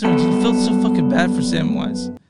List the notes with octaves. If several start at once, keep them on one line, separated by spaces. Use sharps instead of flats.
F#2 G3 B3 A4
G3
B4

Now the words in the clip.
Thrones. You felt so fucking bad for Samwise.